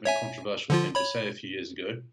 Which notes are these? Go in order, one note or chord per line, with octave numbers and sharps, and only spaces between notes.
C#5 E5 G#5
D3 F3 F4
C#5 B5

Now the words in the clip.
been a controversial thing to say a few years ago,